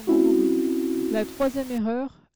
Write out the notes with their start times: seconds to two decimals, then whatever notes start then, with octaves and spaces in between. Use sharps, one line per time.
0.07 C4 C#4 E4 F#4